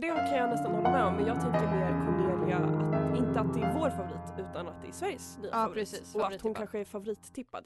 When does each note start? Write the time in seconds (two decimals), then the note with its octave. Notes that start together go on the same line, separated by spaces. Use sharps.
0.09 E5
0.15 F#2 F5
0.33 F#2
0.51 D3
0.67 F3
0.85 F2 F#5
1.01 F2
1.19 C#3
1.37 E3
1.53 E2 D#5
1.72 E2
1.89 C#3
2.06 F3
2.24 G#2
2.41 D#3
2.58 D#3
2.75 G#2
2.93 F2 E5
3.10 F2
3.27 C3
3.45 E3
3.62 F2 F5